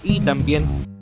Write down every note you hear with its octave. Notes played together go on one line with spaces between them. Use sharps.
F1 C#3 E3 G#3
C3 G3 C#4
D#2 B2 D#3
F#1 C#2